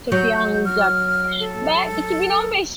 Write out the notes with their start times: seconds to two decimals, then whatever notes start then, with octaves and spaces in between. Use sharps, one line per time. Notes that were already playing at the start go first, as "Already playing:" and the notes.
0.12 F#3 G6
0.65 F6
1.40 A4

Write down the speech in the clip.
çok iyi anlayacak. Ben 2015